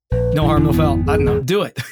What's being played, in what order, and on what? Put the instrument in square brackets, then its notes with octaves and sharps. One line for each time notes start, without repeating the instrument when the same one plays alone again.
[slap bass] A#1 [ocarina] B4
[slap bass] A#1 G2 [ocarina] E4
[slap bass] E1 E2 D4
G#1 F2 B3
[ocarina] G#4
[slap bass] G1 E2 G#2